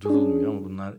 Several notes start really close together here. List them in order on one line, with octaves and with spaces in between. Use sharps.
G#4 D4 C#4